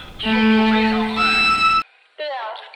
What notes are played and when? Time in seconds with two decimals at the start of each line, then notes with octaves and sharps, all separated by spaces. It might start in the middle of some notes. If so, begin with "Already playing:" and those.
0.25 A3
1.18 E6